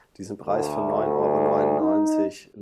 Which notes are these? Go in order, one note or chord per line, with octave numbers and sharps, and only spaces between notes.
D2
D#4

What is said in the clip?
diesen Preis von 9,99 Euro